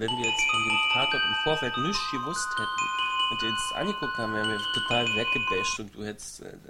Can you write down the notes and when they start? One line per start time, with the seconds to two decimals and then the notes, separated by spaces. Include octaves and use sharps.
0.08 A5 F#7
0.24 A5 D#7
0.39 D7
0.49 D#6 F#7
0.70 A5 F#7
0.91 A5
1.02 F#7
1.12 G6
1.33 A5
1.53 A5
1.74 D#6
1.95 C6
2.16 C6
2.36 F#6
2.57 F#6 G7
2.78 C6 D#7
2.99 C6 F#7
3.19 C6 F#7
3.40 F#6
3.61 C6
3.81 C6
4.03 F#6
4.23 F#6
4.44 F#6 F#7
4.59 G7
4.65 F#6
4.75 F#7
4.86 C6 D#7
5.07 F#6 D#7
5.27 C6
5.47 C6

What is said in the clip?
Wenn wir jetzt von dem Tatort im Vorfeld nichts gewusst hätten und uns angeguckt haben, wären wir total weggebasht und du hättest äh,